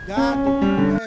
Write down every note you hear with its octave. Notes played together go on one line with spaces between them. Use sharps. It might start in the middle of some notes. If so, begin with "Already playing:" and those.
C#4
C#4
C#4
G3
D3